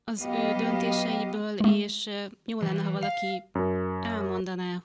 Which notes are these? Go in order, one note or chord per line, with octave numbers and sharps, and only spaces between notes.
F#3 B3 G4 D#5 F5
G#3 A3
E3
F5
F#2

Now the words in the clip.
az ő döntéseiből, és jó lenne, ha valaki elmondaná,